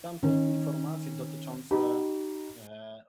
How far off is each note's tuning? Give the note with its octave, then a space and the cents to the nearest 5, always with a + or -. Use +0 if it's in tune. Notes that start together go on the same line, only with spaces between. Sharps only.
D#3 +10 C#4 -25
D#4 -10 G4 -40 B5 -20